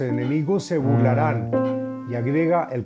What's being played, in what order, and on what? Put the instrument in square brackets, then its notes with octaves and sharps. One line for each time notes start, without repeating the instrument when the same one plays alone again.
[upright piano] D4
[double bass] A#2
[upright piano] C4